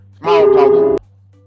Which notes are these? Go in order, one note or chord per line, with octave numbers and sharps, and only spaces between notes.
G#4
C3
C#3
E3
G2